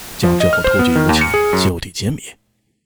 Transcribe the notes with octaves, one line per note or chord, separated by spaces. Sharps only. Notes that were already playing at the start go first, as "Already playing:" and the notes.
F3
D#5
F6
C5
B3
D#3
D#2
C#7
G#4
F#2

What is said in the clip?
将这伙突厥游骑就地歼灭。